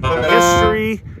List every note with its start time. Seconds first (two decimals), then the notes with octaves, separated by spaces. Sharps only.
0.03 C3
0.09 E3
0.16 B2
0.22 D#3
0.28 F3